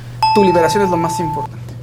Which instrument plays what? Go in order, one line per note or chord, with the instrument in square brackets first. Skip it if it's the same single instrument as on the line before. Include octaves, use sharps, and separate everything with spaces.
[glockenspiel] A5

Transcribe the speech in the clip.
tu liberación es lo más importante.